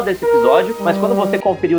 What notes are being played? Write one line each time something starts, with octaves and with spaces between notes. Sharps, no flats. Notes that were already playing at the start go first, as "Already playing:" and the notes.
A#4
G3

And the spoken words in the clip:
desse episódio, mas quando você conferiu